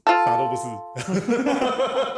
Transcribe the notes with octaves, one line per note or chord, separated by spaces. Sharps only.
F4 A4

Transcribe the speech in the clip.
啥都不是，